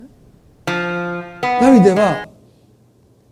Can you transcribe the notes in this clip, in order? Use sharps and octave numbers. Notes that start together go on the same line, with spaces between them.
F3
B3
G#3